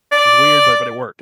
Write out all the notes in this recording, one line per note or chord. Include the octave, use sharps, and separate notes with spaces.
D5